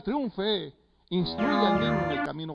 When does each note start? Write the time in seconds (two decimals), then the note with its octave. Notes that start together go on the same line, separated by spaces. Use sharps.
1.17 E2
1.38 G#3 F4 D5 F5
1.75 D#2
2.10 D4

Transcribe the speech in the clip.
triunfe es instruye al niño en el camino